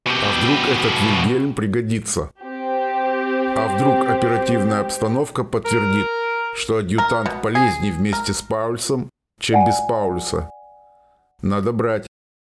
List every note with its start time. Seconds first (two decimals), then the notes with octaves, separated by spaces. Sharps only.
0.07 B2 G4
2.41 C4 G4
5.64 A#4
6.98 A#4
7.26 B2
7.55 G#4
8.13 A#4
9.52 D5 F#5 G#5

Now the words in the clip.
А вдруг этот Вильгельм пригодится? А вдруг оперативная обстановка подтвердит, что адъютант полезнее вместе с Паульсом, чем без Паулюса? Надо брать.